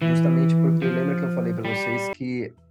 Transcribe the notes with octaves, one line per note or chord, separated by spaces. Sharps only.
E3
F3
G3